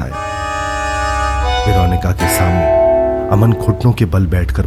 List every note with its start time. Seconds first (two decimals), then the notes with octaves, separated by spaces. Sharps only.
0.11 D4 D#4 G#4
1.41 B4 F#5
2.19 A3 C4 E4 F#4